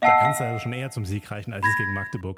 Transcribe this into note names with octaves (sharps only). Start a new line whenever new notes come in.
D#5 F5 F#5 A5 E6 C7
F5
B5 G#6 A#6